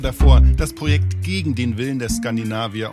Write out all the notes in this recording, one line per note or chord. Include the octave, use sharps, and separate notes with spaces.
C#4
C2
E4
F#2
A#3